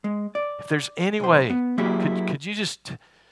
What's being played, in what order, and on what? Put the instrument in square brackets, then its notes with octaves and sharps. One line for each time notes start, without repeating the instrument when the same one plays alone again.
[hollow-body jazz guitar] G#3
D5
B1 C5
B3
F#3 A#3 E4 G4 G#4